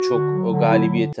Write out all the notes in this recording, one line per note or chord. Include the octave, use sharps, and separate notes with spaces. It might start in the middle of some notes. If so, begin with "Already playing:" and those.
Already playing: F#4
D3
F#3
D3
F#3 E4
D3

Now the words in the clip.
çok o galibiyeti